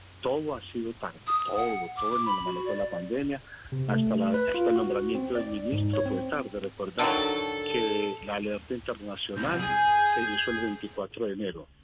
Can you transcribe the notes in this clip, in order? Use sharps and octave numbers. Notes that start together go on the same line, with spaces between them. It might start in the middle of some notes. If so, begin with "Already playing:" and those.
D#6
F#5
D6
D6
B5
F#4
D5
C3
A3
B4
F4
F#4
C4
D5
G#2
C#5
C4
D3 D#3 F#3 A4
C2 G6
G#4 G#5